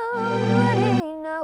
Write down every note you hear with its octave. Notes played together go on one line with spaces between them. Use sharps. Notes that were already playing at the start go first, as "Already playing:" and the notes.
A#2 G3 B3 G5